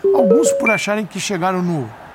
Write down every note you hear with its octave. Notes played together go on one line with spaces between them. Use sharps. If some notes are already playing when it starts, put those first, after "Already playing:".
G4
C#5
A#4
C#5
D7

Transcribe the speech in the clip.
Alguns por acharem que chegaram no,